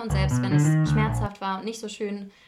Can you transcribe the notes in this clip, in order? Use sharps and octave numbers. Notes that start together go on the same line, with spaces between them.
C#2
B2
D3
D#3
D2
A#1